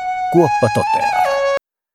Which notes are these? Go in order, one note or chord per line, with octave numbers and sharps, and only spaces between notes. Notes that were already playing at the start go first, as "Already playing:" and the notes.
Already playing: F#5
G#5
A5
G#5
F#5
C#5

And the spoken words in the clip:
Kuoppa toteaa.